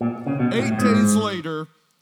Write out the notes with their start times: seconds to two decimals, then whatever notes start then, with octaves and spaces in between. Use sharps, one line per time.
0.01 A#2
0.26 C#3
0.40 B2
0.59 A2
0.72 A2
0.79 G#2